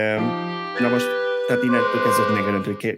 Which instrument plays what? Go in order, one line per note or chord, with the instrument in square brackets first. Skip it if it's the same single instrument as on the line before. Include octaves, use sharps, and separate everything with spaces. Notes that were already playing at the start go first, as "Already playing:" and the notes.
[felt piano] F3 D#4 D7 [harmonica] G4
[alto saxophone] B4 [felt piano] G#6 A6 D#7
[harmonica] G#3 D6 [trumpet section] C5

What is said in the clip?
Na most tehát innentől kezdve még eldöntő, hogy